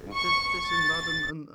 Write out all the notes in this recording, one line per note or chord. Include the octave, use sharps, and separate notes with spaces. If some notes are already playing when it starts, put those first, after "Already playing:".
C#6
A6